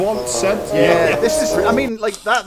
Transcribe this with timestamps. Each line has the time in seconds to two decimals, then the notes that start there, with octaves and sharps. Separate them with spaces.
0.14 B2
0.34 A#2
0.49 D#2
0.70 G#3
0.86 A#2
1.07 D3
1.25 D#4
1.50 E2